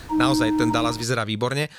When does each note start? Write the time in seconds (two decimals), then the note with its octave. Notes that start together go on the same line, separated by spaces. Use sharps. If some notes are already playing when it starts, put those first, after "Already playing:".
0.10 D#4